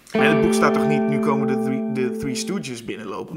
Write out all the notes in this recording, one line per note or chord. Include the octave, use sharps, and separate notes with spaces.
A3 G4